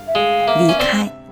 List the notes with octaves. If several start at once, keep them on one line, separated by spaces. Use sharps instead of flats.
E5
G#3 F5
A#3 E5
C#4
C4 D5